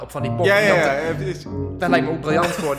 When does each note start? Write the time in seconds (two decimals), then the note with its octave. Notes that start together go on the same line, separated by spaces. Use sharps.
0.20 A#2
0.62 F3 G#3 C#4 F4
1.04 G1
1.46 F#2 C#3
1.88 C3
2.30 F3